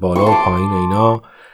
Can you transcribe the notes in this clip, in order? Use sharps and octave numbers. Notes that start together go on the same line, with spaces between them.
C#6
C6
A5
D6